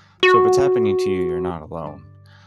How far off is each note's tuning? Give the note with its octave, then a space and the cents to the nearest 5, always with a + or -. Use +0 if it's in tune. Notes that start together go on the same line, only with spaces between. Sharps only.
F#4 -5